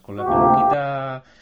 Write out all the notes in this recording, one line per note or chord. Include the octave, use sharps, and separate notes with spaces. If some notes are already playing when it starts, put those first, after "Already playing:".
F#4
D2 C3 F3 A#3 G4
G4